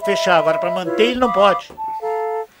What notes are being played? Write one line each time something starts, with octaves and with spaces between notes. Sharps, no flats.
D#5 E5 B5
E4 F4 B4 C#5
F5 B5 D6 D#6
A5
A4 F5 A#5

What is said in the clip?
fechar, agora para manter ele não pode.